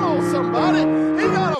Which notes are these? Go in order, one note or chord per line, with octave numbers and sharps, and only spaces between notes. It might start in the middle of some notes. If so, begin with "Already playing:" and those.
Already playing: A#1 G#2 F3 D6
D#2 D#3 A#3 D#4
G#1 G#2 F#3 D#6